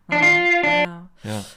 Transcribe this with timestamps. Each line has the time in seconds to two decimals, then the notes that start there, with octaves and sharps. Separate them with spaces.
0.12 D4
0.22 F4
0.63 D4